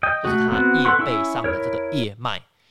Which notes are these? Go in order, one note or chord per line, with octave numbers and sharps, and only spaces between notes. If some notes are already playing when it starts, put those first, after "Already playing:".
D#5 G5
A3 F#4
B3 C4 F#4
A4 B4 F#5 C6 C#6
C#4 E4 C#6 E6
E4 A#4 C#5